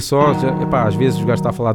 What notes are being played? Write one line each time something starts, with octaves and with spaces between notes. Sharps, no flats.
D#3 F#3